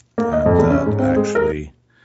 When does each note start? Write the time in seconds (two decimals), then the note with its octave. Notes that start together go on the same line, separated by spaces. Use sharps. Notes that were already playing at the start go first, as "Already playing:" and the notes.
0.18 A#3
0.33 D#5
0.46 F2
0.59 E2
0.70 C#4
0.86 G#2
0.99 C4
1.16 G#3
1.35 A#4